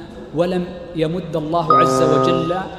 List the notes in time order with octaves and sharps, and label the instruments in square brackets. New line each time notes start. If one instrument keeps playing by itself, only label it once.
[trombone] C3 [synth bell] D#6